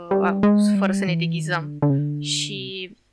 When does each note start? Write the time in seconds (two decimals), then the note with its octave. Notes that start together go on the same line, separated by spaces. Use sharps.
0.11 G3
0.43 G#3
0.75 G3
1.08 E3
1.40 D#3
1.61 D3
1.82 D3
1.90 C#3
1.98 D3
2.58 C3